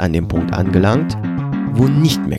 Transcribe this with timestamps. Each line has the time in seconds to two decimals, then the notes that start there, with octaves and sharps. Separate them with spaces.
0.22 G#2
0.36 F3 C4
0.51 G#2
0.65 F3 C4
0.79 G#2
0.94 F3 C4
1.09 G#2
1.23 F3 C4
1.37 C#3
1.52 G3 A#3 C#4
1.66 C#3
1.82 G3 A#3 C#4
1.96 C#3
2.10 G3 A#3 C#4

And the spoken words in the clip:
an dem Punkt angelangt, wo nicht mehr